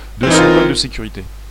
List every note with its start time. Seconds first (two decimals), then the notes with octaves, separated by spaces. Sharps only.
0.23 C4
0.27 E3
0.31 D#4
0.34 A#4
0.38 F4